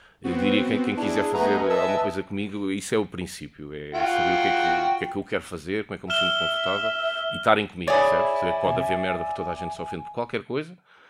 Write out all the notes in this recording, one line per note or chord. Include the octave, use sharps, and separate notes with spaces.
B3 C4 F#4
D4 E4 G#4
A3 B3 B4 D#5 G#5 A#5
E5 A5 E6
F4 F#4 G5
E5 F6 E7 G7
G#4 C#5 D5 E5 G#5 B5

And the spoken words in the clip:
Eu diria que quem, quem quiser fazer alguma coisa comigo, isso é o princípio. É saber o que é que, o que é que eu quero fazer, como é que eu me sinto confortável e estarem comigo, percebes? Saber que pode haver merda porque toda a gente se ofende por qualquer coisa.